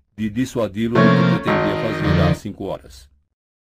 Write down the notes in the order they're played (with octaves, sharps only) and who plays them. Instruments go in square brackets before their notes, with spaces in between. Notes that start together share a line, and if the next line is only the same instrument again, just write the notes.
[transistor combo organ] C3 F3 A#3 [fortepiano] A3 C#4 C#5
[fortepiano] G#1 [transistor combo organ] D#3
[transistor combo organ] F2 D3 D#3